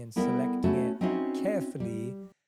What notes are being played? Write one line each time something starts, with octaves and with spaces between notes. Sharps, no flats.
G3 B3 E4 A4 A#4 G5
A3 C#4 E4 F#4 A4
C4 C#4 D#4 E4 F#4 C5
G3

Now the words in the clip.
and selecting it carefully